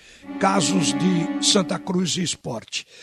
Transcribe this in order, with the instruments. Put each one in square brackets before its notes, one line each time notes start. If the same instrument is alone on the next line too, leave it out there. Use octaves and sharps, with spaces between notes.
[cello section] G3 G#3 C#4 D4 F#4